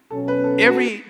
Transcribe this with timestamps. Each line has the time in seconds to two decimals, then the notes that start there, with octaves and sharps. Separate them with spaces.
0.10 B2 F#3 C#4 A4
0.28 B4
0.44 A4
0.66 F#4